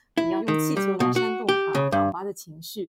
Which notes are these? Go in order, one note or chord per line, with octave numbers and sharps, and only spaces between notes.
E4
D#3
G3
B2
F#4
G4
C#3
G2